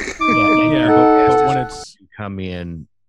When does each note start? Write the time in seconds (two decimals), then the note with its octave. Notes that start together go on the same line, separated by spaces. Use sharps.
0.21 D#4 D6
0.88 A4 F#5